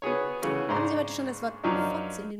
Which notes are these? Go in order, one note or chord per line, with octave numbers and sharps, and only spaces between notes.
B3 F#4 G#4 C#5
C#3 E3 A3 C#4 F#4
G#2 C#3 D4 C5 A#5 C6
F#2 F3 F#3 D4 D#4